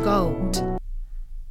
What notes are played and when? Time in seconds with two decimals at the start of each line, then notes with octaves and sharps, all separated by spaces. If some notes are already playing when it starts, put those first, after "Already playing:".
Already playing: B2 E4 A4
0.09 C#4
0.25 B2
0.40 F#3
0.56 B2 F#4